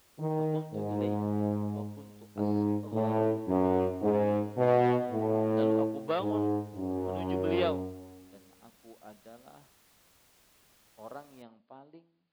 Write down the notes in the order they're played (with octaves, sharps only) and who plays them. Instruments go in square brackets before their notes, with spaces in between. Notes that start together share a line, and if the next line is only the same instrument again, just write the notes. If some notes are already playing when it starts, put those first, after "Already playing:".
[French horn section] D#3
G#2
G#2
A2
F#2
G#2
B2
A2
G#2
F#2